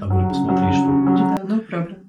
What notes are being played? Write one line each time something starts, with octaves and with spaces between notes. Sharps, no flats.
F#3
C#3
F#3
C#3
C#3
F#3